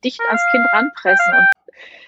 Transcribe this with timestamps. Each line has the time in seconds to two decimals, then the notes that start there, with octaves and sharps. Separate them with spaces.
0.20 A#4
0.34 F5
1.07 G5
1.20 F5
1.32 G5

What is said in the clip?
dicht ans Kind ranpressen. Und